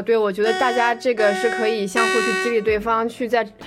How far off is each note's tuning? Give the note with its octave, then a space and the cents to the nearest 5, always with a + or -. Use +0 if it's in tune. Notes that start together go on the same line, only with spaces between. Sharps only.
F#4 +15
F#4 +20
F#4 +30